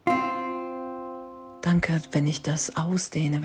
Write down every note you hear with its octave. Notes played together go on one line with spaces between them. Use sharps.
C4 F4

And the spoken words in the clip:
Danke, wenn ich das ausdehne,